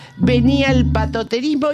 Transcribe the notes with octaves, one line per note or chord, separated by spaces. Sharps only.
D#2 C#3 B3 C#4
C4 D4
D#2 D3 B3 C#4